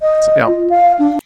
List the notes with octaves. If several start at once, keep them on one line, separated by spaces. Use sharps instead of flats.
D#5
F4
F5
D4